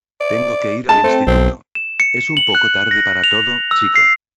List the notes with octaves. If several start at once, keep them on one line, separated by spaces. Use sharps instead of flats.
D5
G#3 A5
A3 C4
B1 C4
E7
C#7
F#7
F#6
A#6
F7
E6
C7